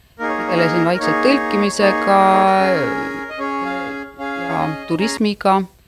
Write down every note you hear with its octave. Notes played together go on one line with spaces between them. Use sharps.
A#3 D#4 G#4 A#4
C#5
A#4
C#5
A#4
A#4
A#3 D#4 G#4 C#5
A#3 D#4 G#4 C#5
A#4
C#5
A#4
C#4 G#4
D#5
C#4 G#4 C#5
F5
C#4 G#4 F5
C#5
D#5
C#4 G#4 A#5